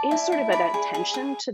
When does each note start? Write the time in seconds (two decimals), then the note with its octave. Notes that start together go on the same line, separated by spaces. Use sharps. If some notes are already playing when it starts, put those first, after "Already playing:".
Already playing: D5 A5
0.11 E4
0.32 E4
0.52 D5 B5
0.74 G#4
0.94 G#4
1.14 G#4